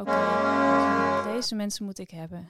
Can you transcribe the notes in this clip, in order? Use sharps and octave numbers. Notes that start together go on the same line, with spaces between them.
F#2 G#3 A#3 C#4